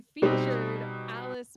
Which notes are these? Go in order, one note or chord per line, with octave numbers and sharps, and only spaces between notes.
B2 G3 C4 D#4